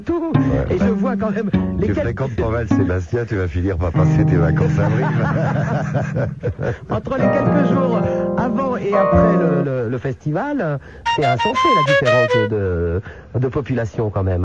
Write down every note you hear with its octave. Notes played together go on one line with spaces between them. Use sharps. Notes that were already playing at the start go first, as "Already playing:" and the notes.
A2 D3 C4 C#4
D#1 G#1
G3
C#2 F#2 F#3
E2
G#2 B3 C#4
C2 D#3
B1 A#2 G3 A#4 D#5
F3 A#3 G#4
G3 C5 C7
A#4 D5 D#5 F#5 C6 C#6
F3 C#4
A#5
F5
A#5
C6
C#5
D#5
B4